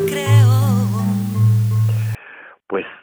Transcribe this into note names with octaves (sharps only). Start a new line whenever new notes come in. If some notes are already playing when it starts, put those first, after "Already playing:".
Already playing: G4
A2
G3
G3
A2
A2